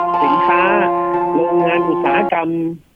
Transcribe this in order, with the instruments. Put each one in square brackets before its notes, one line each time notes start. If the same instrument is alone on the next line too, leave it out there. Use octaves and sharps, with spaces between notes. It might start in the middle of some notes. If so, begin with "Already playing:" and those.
Already playing: [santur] F3 F4 F5
A5
C#4 G5
F3
F3 A5
F4
G5
C#4 F5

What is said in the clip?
สินค้าโรงงานอุตสาหกรรม